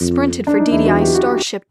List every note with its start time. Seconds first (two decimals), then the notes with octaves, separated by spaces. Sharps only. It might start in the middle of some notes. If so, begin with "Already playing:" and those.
Already playing: F2
0.47 D4
0.59 D#4
0.71 E2 E4
0.86 F#4
1.01 G4
1.15 F#4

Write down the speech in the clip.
sprinted for DDI's starship